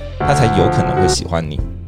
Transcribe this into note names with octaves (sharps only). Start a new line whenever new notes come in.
D2
F3
F#4